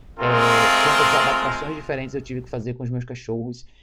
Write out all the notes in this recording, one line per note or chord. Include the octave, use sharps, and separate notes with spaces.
G#3 A3 C4 F4 A#4